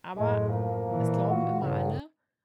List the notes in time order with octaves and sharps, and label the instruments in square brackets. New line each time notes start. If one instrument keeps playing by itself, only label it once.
[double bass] F#2 A2 [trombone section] G#3
[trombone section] F3 A#3
[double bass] A#2 E3
[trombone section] F4 F#4
[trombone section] A1 [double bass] G2 C#3